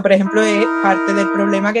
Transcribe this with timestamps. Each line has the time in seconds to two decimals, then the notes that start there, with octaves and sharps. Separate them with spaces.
0.25 D#4 E4
0.57 A#4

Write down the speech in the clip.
por ejemplo, es parte del problema que